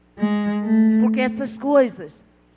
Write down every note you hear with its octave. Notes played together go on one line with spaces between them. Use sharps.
G#3
A3